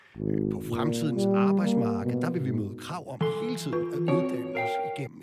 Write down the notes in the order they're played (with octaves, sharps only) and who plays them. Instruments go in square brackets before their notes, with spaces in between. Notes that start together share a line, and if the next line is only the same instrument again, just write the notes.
[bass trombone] G#1
A#2
G3
A#3
B2
G#2
[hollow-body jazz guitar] E3 C6 [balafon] A4
[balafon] F4 B4
[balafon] C4 F#4 [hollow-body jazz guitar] C#5
[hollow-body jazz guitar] A#4 F5 G5